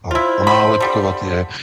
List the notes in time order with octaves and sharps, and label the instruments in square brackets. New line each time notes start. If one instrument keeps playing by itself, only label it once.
[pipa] E4 F4 [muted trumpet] C5
[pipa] B5
D3 G3